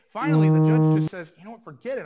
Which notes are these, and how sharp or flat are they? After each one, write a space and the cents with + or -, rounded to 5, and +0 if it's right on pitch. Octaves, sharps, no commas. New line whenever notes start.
D#3 +10